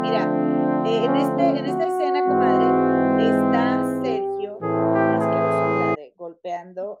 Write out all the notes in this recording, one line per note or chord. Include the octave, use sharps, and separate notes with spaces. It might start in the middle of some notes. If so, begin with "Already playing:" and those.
Already playing: D3 F3 A3 C4
D4
C#4
C#4
F#4
G#2 E3 G#3 C4
G4
A2 E3 A3 C4 G#4
G4
G#4